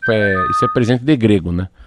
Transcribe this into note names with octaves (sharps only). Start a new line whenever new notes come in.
G6
E5
G6
A6
D#6